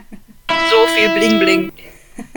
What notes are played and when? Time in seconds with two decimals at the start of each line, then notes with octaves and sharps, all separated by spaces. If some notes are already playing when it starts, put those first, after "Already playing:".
0.50 E4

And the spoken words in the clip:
so viel Bling Bling.